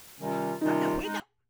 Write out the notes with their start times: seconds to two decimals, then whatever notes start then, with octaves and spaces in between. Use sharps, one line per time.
0.19 C3 D#3 G3 C#4 F4
0.61 C3 D#3 G3 C#4 D#4 F4
1.03 G#3 D#4